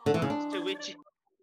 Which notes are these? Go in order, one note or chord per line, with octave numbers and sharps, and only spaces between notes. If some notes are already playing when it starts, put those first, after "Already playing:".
D3
E3
C#3
D4